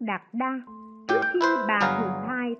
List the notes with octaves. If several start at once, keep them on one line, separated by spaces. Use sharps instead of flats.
A2 G4 G5
G5
E4 B4 C5
G1 F#3 G#4 B4 F5 A#5